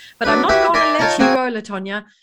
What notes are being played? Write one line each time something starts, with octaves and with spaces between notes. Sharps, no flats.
F#3 D4 B4
E4 F#4 G4 B4 E5
A#4 D5 E5 G#5 C6
D#4 F4 A#4 C#5 A5 A#5
A#3 C4 F#4 G#4 G#5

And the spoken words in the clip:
But I'm not going to let you go, LaTonya,